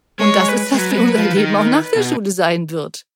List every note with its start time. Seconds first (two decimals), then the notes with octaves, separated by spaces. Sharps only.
0.19 G#3 C#5
0.49 B4
0.74 G#3
0.78 F#3
0.91 G#3
0.97 F#3
1.18 F3
1.37 D#3 A#4
1.67 B4
1.96 B2